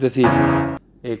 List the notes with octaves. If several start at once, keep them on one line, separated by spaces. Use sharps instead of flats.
F#1 E2 C#3 E3